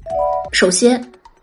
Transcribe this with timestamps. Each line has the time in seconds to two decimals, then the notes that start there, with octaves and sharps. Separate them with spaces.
0.06 E5
0.10 F#5
0.15 D5
0.19 B5